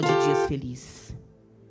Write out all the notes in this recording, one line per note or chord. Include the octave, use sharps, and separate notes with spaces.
F4 G4 A4